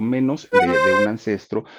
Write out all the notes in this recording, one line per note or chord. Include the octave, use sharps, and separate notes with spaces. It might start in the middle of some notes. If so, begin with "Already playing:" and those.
B4
F#5
C4
C5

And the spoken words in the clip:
menos de, un ancestro